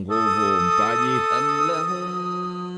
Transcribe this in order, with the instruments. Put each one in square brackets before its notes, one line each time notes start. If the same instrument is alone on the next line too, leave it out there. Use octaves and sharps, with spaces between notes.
[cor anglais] A4 [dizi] D#6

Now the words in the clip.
nguvu mpaji? Am lahum